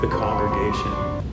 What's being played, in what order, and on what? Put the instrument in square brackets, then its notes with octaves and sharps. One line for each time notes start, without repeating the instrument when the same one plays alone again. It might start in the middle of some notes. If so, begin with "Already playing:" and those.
Already playing: [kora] D#4 [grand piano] B5 C#6
[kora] C4 [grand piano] A#5 C6
[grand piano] B5 C#6
[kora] F#4 [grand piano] B5 C#6
[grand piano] C6 D6
[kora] D4